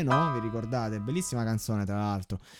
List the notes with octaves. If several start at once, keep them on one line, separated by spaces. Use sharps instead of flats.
E5 B5 D6 D#6 G6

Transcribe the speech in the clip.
no? Vi ricordate? Bellissima canzone tra l'altro.